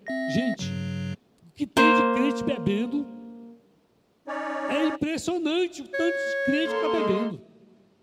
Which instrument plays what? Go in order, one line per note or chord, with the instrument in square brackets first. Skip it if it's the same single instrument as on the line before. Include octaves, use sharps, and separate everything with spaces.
[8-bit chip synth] C4 E5 A#6
G2 C#3 F#3
[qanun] A#3 C5
[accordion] C#4 D#4 C#5 D5
[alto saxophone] C#5
[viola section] A#3 A4 C6
[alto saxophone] G#3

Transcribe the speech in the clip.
Gente, o que tem de crente bebendo é impressionante o tanto de crente que está bebendo.